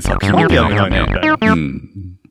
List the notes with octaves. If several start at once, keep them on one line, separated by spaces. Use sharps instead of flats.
F#1
G2
E3
E2
G#2
A1
G1
D#4
A3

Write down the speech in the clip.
作品見てないとなんでやめね。ないのみうん。